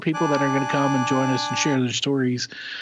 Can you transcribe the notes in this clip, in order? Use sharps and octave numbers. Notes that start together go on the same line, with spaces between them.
D4 G#5 D6 F#6